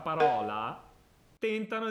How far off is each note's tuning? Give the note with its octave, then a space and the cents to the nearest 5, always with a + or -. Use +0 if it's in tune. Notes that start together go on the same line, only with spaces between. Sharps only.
A#4 +0 F#5 +0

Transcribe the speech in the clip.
parola, tentano